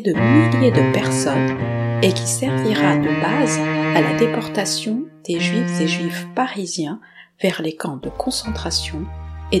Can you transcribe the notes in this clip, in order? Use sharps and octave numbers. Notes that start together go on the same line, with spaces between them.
A#2
C3
C3
C3
A#2
C3
D3
D#3
F3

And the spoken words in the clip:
de milliers de personnes et qui servira de base à la déportation des juifs et juifs parisiens vers les camps de concentration et